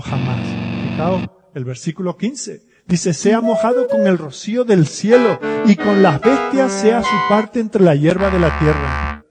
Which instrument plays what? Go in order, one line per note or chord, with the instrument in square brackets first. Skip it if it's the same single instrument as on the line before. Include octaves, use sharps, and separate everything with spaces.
[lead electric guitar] F#2 A#2
[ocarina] A#3
E5
B4
C#5
[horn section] G4 B4 C5 E5 G5 G#5
D3 A3 D4
G#2 B3 D4 D#4 C#5 D#5
B3 G#4 A#4 E5 F5
G3
G2 F#5 B5 C6
[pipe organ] D2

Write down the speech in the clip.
jamás. Fijaos el versículo 15. Dice, sea mojado con el rocío del cielo y con las bestias sea su parte entre la hierba de la tierra.